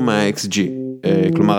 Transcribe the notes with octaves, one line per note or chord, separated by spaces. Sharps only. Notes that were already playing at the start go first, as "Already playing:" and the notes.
Already playing: D3
C3
E3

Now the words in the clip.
מה-XG. אה, כלומר